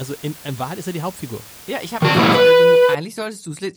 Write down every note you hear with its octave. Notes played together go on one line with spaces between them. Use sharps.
D#3 F#4
E3 F#3 G#3 A#3 E4
B4